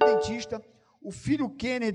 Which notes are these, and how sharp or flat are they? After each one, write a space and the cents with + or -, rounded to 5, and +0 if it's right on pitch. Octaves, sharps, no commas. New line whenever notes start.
A4 -5 D5 +0 F#5 +0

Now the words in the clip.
é dentista, o filho Kenner